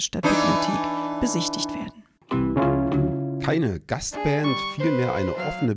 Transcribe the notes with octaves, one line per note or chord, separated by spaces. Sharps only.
E3 D4 D#4
C#3 C#4 E4 F4
D4 G#4
G3 C#6
B4 C5
F#3 F5